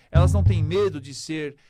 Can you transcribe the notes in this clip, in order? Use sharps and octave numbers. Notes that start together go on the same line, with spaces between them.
F2 C#3
G#2